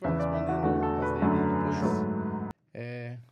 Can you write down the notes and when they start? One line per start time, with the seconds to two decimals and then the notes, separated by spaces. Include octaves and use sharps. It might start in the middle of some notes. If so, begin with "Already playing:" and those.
0.04 E2 C#3 E3 E5
0.20 D5
0.34 E5
0.49 F#4
0.63 E2 D3 A3 F#4
0.83 A4
1.02 B4
1.22 F#2 D3 F#3 A3
1.81 G#2 F#3 A3